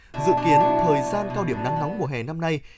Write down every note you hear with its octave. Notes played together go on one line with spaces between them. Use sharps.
B2 D4 E4
B2 D4
F#3 D4 E4
B3
B2
B2
F#3 D4
B3